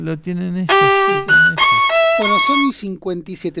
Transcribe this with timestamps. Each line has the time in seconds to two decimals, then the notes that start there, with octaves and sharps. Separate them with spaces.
0.68 G4
1.29 F#6
1.58 C#6
1.91 E5
2.24 C#6